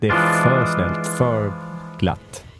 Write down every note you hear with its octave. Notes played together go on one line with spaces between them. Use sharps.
E3 F3 G#3 D4 F4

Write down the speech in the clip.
det är för snällt, för glatt.